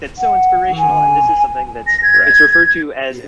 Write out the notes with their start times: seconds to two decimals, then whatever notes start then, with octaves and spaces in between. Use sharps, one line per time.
0.18 F#5
0.78 G#5
1.87 A#6
2.03 G#6